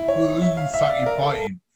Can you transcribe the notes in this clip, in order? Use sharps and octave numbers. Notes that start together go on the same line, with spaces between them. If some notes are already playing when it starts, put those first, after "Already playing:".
Already playing: E4
C#5
E5
F5
E5
D5
A#4
A4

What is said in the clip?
Ooh, fucking biting,